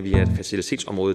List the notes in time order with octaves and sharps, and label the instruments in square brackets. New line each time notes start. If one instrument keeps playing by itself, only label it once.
[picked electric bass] F2 A2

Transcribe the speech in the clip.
vi, at facilitetsområdet